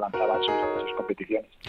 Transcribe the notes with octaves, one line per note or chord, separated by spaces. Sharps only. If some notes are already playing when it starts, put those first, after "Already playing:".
F#4 A#4
F#4 A#4
D#4 G#4
G#4 C#5
F#4 A#4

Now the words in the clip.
lanzaba en sus, competiciones.